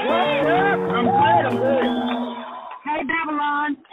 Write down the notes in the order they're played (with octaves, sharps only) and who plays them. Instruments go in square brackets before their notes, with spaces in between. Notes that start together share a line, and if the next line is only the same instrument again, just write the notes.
[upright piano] A#3 [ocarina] C#5
[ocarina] D5
[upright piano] D3
[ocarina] C#5
[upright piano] D3 [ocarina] A#4
[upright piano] F#3
F#3
F#3
A#2
A#2
A#2
[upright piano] A#3 [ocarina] G4
[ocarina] B3 [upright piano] E4
[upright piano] A#3 [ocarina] B3
[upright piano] A#3